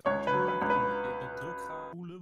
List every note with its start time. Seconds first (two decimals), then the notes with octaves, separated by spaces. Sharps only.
0.06 C#2 C#5
0.27 B4
0.33 F#3
0.48 B4
0.62 C#2
0.70 B4